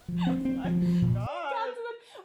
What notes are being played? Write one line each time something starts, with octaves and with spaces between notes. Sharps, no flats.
F3
C4
C4
F3
F3
A#2